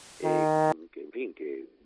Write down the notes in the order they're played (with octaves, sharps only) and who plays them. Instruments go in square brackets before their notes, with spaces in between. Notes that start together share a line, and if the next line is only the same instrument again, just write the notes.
[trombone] D#3